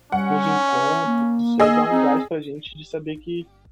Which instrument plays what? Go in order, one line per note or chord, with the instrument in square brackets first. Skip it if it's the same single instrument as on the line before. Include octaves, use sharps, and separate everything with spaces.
[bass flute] G3 [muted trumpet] C#4 [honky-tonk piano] F#5
[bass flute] B4
A#3
[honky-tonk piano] G#4 D#5 E6
[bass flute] C4 [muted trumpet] D#4